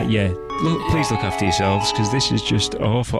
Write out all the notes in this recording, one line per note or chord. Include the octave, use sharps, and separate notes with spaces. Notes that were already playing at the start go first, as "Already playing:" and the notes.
Already playing: D4 F#4 A4
C#4 G#4 C#6
B5
A5
G#5
C#4 G#4 F#5
E5
G#5
A5
B3 D4 G#4 B5
B3 D4 G#4